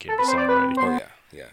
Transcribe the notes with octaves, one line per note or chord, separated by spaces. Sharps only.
A4
C4 B4
C5
D5
B4
B3 C5